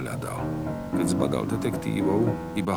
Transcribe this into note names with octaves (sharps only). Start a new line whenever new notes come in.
E1
D#2 D#3
F#1
F#2 C#3 E3 B3
G#1
C#3
F#2
E2
D#3 F#3 B3 D#4
E2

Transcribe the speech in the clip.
hľadal. Keď zbadal detektívov, iba